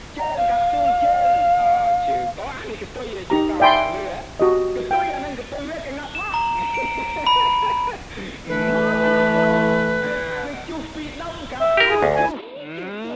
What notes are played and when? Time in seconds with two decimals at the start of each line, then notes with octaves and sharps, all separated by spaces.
0.19 A#5
0.37 F5
3.30 D#4 G4 A#5
3.60 D5 E5 G5 G#5 B5 C6
4.40 F#4 G4 D#5
4.91 G5
6.15 E7
6.34 A#5
6.74 D7
7.27 B5
8.48 E3 A3 B4
11.60 E5
11.77 G4 A#4
11.90 G#4
12.03 D2
12.16 G#5